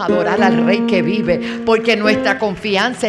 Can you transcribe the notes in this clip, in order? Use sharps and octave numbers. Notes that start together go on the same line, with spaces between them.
G#3
A#3
C4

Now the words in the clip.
a adorar al Rey que vive, porque nuestra confianza